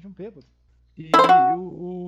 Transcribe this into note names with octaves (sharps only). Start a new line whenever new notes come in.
E4
C5
E4
F#4